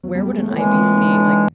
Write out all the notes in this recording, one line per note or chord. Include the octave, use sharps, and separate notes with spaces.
F#3
G3
G#3
A3
A2 E3 G#3 A#3
C4
F4
D#4
D4